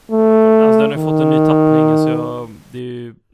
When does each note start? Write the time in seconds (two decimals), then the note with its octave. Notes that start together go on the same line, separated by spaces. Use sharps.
0.11 A3
0.97 D#3